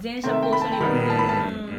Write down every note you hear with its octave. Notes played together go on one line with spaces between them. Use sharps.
C3 D#3 A3 C4
E5
G5
B5
A5
G5
D#3 G3 B3 B5
A5
B5
A5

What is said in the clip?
前者後者理論っていう。